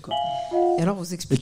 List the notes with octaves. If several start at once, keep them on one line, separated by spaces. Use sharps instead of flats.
E5 F5 G#5 F#7 G7
F4 D#5 F5 F#5